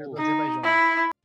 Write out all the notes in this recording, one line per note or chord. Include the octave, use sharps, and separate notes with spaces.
D#4
E4